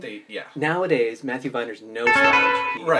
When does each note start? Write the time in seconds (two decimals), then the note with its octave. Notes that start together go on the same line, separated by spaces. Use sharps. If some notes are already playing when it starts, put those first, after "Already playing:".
2.07 A4
2.16 C#4
2.24 A4
2.33 B4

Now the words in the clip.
they yeah. Nowadays, Matthew Weiner's no slouch. He Right.